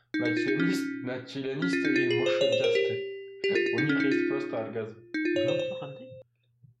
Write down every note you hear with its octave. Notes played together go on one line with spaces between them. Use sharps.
D#4
D#4
F4
D#4
C#4
C#4
F4
D#4
F4
G#4
C5
C#5
C5
A#4
G4
G4
F4
F4
D#4
C#4
D#4
F4
D#4
F4
C#5
C5
C5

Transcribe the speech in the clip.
на, членист, на членисты и мошенчасты. У них есть просто оргазм. жоқ жоқ қандай